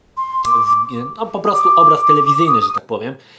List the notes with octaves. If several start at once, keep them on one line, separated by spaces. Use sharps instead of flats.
C6
D6
D#6
D6
D#6
D#6